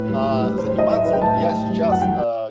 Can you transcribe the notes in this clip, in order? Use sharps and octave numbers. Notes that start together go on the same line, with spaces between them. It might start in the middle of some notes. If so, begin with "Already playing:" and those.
Already playing: A2 B4
G3
A2
G3
A2 C5
C5
F#3 D#5
A2 E5
C5
F#3 B4
G5
A2 A5
G3
A2
G3
F#2
F#5
E3 G3 G5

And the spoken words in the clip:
а, заниматься, вот я сейчас а,